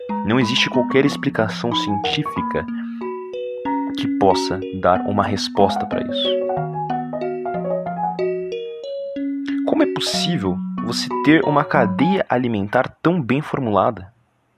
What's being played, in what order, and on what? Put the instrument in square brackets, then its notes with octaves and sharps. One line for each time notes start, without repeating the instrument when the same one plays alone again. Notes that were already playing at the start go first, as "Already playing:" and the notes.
Already playing: [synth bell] B4
[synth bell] G#3 [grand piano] A#5
[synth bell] G#3 [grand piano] B5
[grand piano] B5
[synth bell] B3 [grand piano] A#5
[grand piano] C#6
[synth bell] F3 [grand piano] C#6
[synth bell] F3
[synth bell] D#4 [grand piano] B5
[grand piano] G#5
[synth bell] A#4 [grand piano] F#5
[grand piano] C#6
[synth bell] A#3 [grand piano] B5
[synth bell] A#3
[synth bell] F#4 [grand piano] B5
[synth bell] B4
[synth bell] C#4 [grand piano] A#5
[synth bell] C#4
[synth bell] F#4 [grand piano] A#5
[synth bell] A#4
[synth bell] B3 [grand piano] F#5
[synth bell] B3
[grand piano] A#5
[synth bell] G#3 [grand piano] G#5
[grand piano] F5
F#5
[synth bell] B3 [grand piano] D#5
[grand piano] C#5
[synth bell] F#4 [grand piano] C#5
[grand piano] C#5
F#5
[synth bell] D#3 [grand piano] F5
[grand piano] G#5
[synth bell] B3 [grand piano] F#5
[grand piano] D#5
[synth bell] F#4 [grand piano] F5
[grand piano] F5
[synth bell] F3 [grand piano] D#5
[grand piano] C#5
D#5
[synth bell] F3 [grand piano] F5
[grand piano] G#5
F#5
[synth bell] F#4 [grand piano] D#5
[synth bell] A#4
C#5
C#4
C#4
F#4
[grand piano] D#5
[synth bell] F#3 [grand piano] F5
[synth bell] F#3
[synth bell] B3 [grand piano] C#6
[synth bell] F#4 [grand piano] B5
[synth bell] C#5 [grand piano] A#5
[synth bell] F#3 [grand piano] B5
[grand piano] G#5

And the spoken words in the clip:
Não existe qualquer explicação científica que possa dar uma resposta para isso. Como é possível você ter uma cadeia alimentar tão bem formulada?